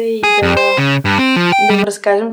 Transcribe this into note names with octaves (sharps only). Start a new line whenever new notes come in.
G#4
F2
C5
C#3
G2
C4
F3
G5
G3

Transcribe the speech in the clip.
и да да им разкажем